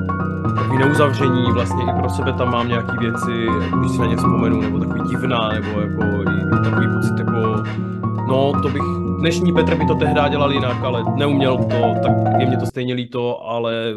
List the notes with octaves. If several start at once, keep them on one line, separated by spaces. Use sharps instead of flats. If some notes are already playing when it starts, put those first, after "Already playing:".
Already playing: F#2 D#3 F#3 F6 F#6
C#6
D#3 F#3 D#6
A2 D#6
C#6
F3 A#5
A6
F#6
A2 F#6
F3 D#6
F#2 C6
F3 A5
F5
F#2 F#5
F3 F6
A#2 C#6
F#3 C#6
F6
A#2 D#6
D#6
F#3 C#6
F2 C6
C3 F#3 C#6
F2 C6
D#6
C3 F#3 C#6
F2
D#3 F#3
F6
F2 D#6
F#6
D#3 F#3 F6
F#2 A6
D#3 F#3
F#2 F#6
D#3 F#3 F6
A2 D#6
F6
F#3 F#6
A2
F#3 D#6
C#6
A2 D#6
F#3
A2 C#6
A#5
F#3 C6
F#2 D#6
F3 C#6
F#2
F3
F2 A#5
C3 F#3 A5
F2 F#5
F#5
C3 F#3 A5
D#6
A2 C#6
C6
F3 A#5
A5
A2 F5
F3 D#5
F5
D#5
A2 C#5
D#5
F3 F5
C#5
A2 F5
F#5
F3 F5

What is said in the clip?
takový neuzavření, vlastně i pro sebe tam mám nějaké věci, když si na ně vzpomenu, nebo takový divná, nebo jako i, i takový pocit jako, no to bych, dnešní Petr by to tehdy dělal jinak, ale neuměl to, tak je mě to stejně líto, ale